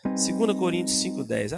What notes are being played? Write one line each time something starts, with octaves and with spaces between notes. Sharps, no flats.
G3 C4 D#4 B4 G#5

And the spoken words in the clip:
2 Coríntios 5,10.